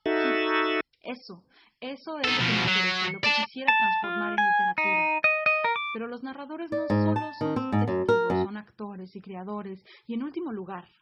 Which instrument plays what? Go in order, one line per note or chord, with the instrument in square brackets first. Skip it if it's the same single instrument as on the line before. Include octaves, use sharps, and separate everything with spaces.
[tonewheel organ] D#4 F#4 A4 E5
[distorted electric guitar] D#4 A4
B2 F3
F#3
D5 A5
[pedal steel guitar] A5
F4
G#5
D#4
D#5
D#5
A#4
D6
[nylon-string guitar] D5
G#2
A5
D#3
C4
G#2
F#2
A#4
F#2